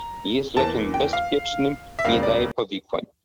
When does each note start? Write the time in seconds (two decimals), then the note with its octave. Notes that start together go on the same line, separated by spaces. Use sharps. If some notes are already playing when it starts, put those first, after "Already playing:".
Already playing: A#5
0.57 E2 E3 A#3 A5
0.94 G5
1.13 F5
1.99 E5
2.05 E1 D2 C#3 G3 A#3 F5
2.23 D5